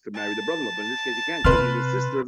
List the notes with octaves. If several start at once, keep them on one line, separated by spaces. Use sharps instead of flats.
A5
C3 B4 C6 F6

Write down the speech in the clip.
to marry the brother-in-law, but in this case he can't because she's a sister of